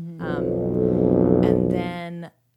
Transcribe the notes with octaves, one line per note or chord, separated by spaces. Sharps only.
B1 F2